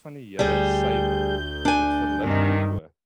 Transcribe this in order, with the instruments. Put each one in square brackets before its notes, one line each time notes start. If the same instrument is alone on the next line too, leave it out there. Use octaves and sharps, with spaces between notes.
[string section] D2 G6 [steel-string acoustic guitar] G3 G#4
[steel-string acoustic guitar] D4 G#5
[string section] G2 C3 D#3